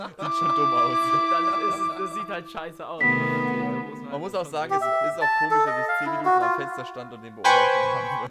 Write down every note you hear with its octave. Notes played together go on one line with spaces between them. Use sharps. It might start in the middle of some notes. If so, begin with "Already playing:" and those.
E4 D6
C3 D#3 A3 B3 B6
G4
E5
A5
A4
D#5
F5
E4
F#4
F4
B4 C5 G5 G#5 B5 C#6